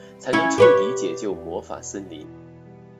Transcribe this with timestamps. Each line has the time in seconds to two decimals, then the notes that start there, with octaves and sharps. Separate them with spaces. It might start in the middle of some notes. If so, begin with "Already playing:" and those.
0.33 C#4 E4
0.58 G4 B4 C#5